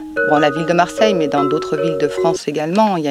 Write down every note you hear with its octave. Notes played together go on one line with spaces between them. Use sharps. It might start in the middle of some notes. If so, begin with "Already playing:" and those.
Already playing: D#4
A#4 C#5 F#6
D#6
D#4
A#4 C#5
F#4 E6
A#4 C#5
F#4